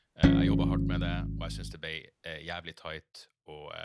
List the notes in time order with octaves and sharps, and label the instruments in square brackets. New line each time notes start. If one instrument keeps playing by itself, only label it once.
[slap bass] G#1 F3 C#4